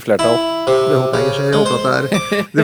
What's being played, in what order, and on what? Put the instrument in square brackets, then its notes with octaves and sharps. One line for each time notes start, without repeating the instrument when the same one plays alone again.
[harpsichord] E4
C3
C#3
G#3
C5
D6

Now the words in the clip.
flertall Det håper jeg ikke skjer. Jeg håper at det er, det